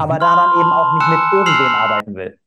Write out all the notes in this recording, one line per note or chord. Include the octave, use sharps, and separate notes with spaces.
B5 C6 F6
A5 B5
G#5 E6 F#6 C#7 E7
E6 F6 C7 F7 F#7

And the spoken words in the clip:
aber da dann eben auch nicht mit irgendwem arbeiten will.